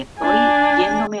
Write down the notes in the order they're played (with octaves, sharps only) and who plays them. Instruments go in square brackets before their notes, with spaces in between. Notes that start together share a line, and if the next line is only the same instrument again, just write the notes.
[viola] D4 G#5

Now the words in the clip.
estoy yéndome